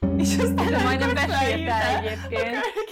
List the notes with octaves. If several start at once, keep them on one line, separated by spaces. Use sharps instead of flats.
F2 G3 C#4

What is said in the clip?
és aztán majdnem besírtál egyébként.